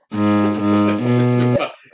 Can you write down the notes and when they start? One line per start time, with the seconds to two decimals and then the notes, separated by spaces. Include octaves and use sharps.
0.14 G#2
0.61 G#2
1.05 B2